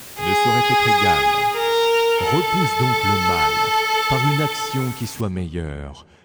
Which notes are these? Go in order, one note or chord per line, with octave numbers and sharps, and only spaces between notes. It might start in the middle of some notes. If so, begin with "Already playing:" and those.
G#4
A#4
A4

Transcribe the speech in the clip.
ne sauraient être égales. Repousse donc le mal par une action qui soit meilleure,